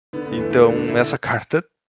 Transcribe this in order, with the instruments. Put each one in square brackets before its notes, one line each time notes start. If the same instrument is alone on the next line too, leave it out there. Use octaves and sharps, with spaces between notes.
[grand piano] D3 B3
B3
E2
A3
D3 A3
B3
D3
D4
A2 E4